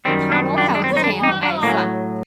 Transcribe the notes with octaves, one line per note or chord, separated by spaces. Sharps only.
F#2 D#3 G3 C4
D4
D4
D4
C4
D#4
D4
D#4
D4
A2 F#3 A#3